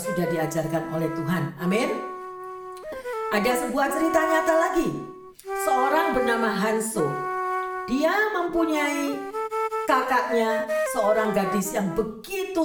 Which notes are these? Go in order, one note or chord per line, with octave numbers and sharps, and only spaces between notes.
C5
B4
E4
E4
F#4
D#5
C5
B4
A4
F#4
E4
E4
F#4
G4
E4
F#4
A4
F#4
D#4
E4
A4
G4
A4
A4
A4
A4
C5
B4
D#5
E5
D#5
D#5
C5
B4
G4
F#4
D#4
E4